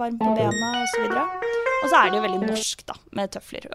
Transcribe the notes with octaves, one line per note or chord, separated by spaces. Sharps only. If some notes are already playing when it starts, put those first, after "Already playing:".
A3
A#2
A#6
F#5
A#4
F#4
A#4
C5
F#4
A3